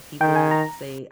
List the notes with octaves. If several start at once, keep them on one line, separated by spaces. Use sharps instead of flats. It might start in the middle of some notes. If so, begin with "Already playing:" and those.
D#3 G5
G#5
A#5